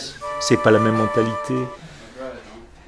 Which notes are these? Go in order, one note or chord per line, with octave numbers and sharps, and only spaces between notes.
A4 D5 B5 D6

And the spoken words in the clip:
c'est pas la même mentalité.